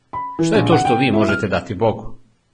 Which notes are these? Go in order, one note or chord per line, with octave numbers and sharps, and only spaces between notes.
B5
E3
A#1
F#5
G5
E4
F6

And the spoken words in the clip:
Šta je to što vi možete dati Bogu?